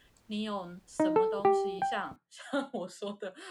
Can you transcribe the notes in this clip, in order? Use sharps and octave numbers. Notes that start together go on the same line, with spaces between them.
D#4
A4
G4
G5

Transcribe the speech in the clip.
你有什么东西，像 像我说的，